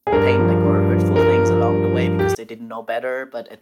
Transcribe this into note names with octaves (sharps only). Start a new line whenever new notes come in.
G#4
G2 A#4
F3
G2
F3
G2 A#4
F3
G2
F3
G4